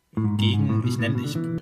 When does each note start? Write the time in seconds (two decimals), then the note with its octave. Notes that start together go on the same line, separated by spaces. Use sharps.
0.17 A2
0.24 G#2
0.39 G#2
0.54 G#2
0.69 A2
0.84 B2
1.00 A2
1.15 B2
1.24 D3
1.35 E3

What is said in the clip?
gegen, ich nenne, ich